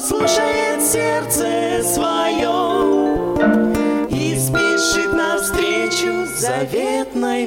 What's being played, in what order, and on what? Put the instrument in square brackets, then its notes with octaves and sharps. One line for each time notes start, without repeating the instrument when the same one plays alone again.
[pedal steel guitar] G#3 A#4 D5 [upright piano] E5 C#7
[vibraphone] F5
G#5
F5
F#4
G4
F#5
A4
[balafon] G#3 A3 A#4 D#5
[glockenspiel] F6
C#7